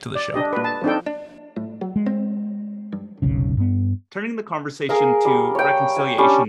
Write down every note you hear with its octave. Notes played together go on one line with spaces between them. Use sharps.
D5
D4 G4 D#5
B4
A5
C4 D4 D#4 A4 G5
G#3
F1 B1 C#3
G2 B3
G#4 A#4 F5
G3
C#5 G5
G5 G#5
G3 C#4 D4